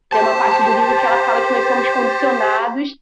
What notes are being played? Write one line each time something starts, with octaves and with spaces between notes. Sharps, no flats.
G4 C5 A5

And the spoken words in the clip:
Tem uma parte do livro que ela fala que nós somos condicionados